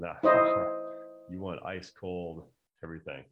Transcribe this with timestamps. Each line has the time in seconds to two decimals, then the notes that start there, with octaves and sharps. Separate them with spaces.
0.23 E4 C5 D#5